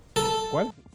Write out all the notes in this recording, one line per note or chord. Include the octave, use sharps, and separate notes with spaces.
A4